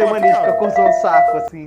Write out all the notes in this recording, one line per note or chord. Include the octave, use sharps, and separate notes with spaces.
F4 E5
F5
A#4 E5
D5
F5
F4 E5
F5
A#4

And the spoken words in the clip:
mas mania de ficar coçando o saco, assim,